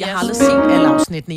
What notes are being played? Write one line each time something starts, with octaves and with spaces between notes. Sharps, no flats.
A#3
C#4
D#4
D#4